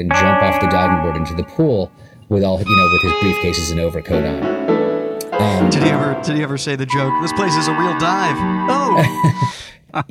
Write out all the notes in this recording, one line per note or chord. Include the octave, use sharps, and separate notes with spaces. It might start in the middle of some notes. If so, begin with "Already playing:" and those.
C#4 D4
D#6
G#4
A3 C#4 F#4
G#2 C#4 E4 F#4
E3 A3 B3 D4 A4
G#4 B4 C5 F5
G2 D#3 F#3 G#3 A#3
C2 G2 A#2 E4 C5
D#2 B5
F#3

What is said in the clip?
and jump off the diving board into the pool with all you know with his briefcases and overcoat on. Um, did he ever did he ever say the joke? This place is a real dive. Oh,